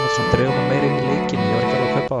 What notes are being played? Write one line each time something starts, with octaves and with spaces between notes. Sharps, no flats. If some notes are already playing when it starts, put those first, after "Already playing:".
Already playing: A4 D5
E2 D3 F#3
D2 D3 F#3 D4 F#4 B4
D2 D3 A3
D2 D3 F#3 A3
F#2 E3 B3 F#4 B4
D3 A3 E4